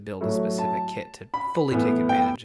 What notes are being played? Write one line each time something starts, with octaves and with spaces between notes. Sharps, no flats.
A2 F#3 A3
A5
B5
A2 E3 B3
G5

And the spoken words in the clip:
build a specific kit to fully take advantage